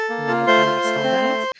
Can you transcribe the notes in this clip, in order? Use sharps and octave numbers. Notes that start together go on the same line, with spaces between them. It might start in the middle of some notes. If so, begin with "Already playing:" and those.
Already playing: A4 A5
A#3
F4
A3 C5 C6
F4
A3
C4
A3